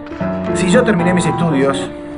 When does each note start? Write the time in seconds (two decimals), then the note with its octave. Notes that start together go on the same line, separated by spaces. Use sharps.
0.20 F#2 E5
0.46 E3 A3 E5
0.73 E2 E5
0.99 B2 A3 E4 G5 B5
1.25 B2 G5 B5
1.52 F#3 C#4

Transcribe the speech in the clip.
si yo terminé mis estudios